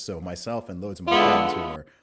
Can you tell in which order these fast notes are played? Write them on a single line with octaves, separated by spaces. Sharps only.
F4 B3 G#3 E4 D3